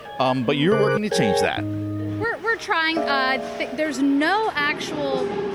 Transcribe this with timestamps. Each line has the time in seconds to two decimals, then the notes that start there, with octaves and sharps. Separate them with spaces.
0.05 G#5
0.48 B3
0.72 C#3 G#4 A#4 C5 D6 F#6
1.11 G#4 A#4 C#5 G5 G#5
1.57 G#2 D#4
2.97 A#3 G#4 D5 E5 F5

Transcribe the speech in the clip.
Um, but you're working to change that. We're, we're trying. Uh, th- there's no actual